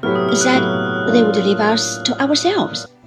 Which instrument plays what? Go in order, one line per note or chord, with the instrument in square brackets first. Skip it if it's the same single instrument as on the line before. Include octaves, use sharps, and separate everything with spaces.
[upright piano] A2 F#3 B3 E4 G4 [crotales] F6
[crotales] D#6
F6
F#6
[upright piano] A2 F#3 B3 E4 G4
A2 F#3 A#3 D4 F4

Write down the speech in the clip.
said they would leave us to ourselves,